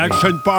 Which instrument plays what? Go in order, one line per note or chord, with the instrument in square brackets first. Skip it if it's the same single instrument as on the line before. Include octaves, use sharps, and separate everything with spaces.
[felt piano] D#6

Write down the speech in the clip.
har skjønt på